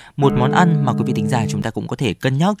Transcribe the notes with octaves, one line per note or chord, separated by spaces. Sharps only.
D3 G#3 A4